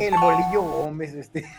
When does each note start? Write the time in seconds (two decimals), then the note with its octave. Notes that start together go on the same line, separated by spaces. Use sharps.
0.12 A5
0.17 C#6
0.22 F#5